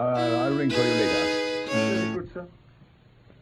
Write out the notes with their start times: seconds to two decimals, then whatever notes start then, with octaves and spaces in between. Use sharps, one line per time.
0.16 E4
0.70 D#4 G#4 B4
1.68 A2 C#4 C#5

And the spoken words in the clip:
I'll, I'll ring for you later. Very good, sir.